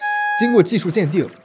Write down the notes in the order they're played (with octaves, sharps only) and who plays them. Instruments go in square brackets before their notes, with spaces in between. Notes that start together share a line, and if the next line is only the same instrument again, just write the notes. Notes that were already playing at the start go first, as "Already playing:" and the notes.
Already playing: [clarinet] G#5